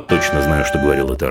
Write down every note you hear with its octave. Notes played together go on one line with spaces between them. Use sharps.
A3 F#4 D5 G5